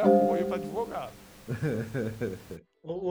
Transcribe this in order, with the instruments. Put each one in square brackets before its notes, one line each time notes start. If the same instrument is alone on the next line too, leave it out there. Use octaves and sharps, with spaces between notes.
[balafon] G3 G#3 D4 G4 C5 F5